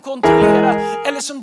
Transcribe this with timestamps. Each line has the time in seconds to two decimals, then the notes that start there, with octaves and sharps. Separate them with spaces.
0.23 E3 G#4 A#4
0.41 G#3